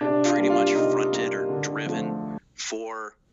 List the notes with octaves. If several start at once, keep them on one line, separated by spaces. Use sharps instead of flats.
C3 D4
F4
G3 A#3
F4
C3 D#4
G3 A#3
D3
F3 A3